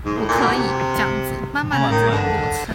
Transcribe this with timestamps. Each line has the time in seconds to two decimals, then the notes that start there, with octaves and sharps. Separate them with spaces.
0.05 G#2
0.17 A2
0.29 A#2
0.39 B2
0.50 C3
1.71 C#3
1.91 D#3
2.11 D3